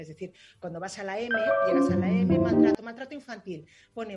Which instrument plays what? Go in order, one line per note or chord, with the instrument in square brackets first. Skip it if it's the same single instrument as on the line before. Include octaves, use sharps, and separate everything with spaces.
[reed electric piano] E5 G6
C#5 E5 D6
C#4 F4 C5
G2 F#3
D#2 E4 F4 C5
A#3 D#4 G4